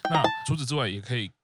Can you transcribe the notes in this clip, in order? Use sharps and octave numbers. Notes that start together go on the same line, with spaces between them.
G5
A#5
A5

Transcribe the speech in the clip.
那除此之外，也可以。